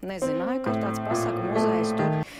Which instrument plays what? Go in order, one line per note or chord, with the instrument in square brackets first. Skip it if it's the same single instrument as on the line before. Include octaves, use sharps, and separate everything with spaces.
[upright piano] C4
A2
A#2
A3
D#3